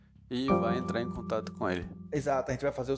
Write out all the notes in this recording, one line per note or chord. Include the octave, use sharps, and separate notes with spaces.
F#2 F3 G3 D6